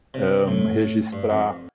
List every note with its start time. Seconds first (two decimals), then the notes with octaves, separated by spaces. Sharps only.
0.14 C3
0.47 A2
1.13 G2
1.30 F2